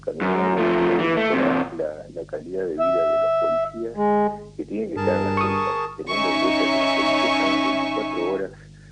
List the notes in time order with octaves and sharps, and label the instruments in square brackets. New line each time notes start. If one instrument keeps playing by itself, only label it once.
[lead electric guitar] F#2
F3 A3
E3
A3
E2 C3
[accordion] E5
G#3
[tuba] G2 [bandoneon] G#4 A#4 A5
[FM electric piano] C#6 D#6
[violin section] C#4 D#4 E5 G#5 C#6